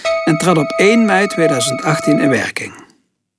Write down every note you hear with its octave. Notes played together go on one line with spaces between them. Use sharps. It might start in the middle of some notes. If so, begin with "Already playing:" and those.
E5 D#6 C#7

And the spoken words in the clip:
en trad op 1 mei 2018 in werking.